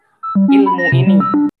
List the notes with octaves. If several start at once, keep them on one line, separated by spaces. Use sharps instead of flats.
E6
G3
C#4
B5
A#6
C3
G3
E6
D4